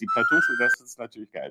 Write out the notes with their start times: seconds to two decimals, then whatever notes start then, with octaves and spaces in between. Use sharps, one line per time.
0.08 E6
0.19 F6
0.30 F#6
0.42 G6